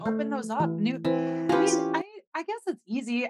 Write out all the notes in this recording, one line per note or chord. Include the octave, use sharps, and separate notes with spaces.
A3
E3
E3 C4
C#4 F4 G4 B4